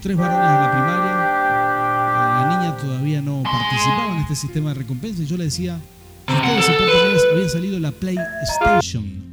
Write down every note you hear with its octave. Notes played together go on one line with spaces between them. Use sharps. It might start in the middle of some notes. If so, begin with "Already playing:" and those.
C4 D4 G4
G#3 C6
C3
F#5
A4
B4
E5 G#6
D#5 A#5
F4 G#4